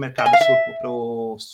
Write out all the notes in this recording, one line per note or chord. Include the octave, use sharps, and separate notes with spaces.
D#5
G#5
F5
E5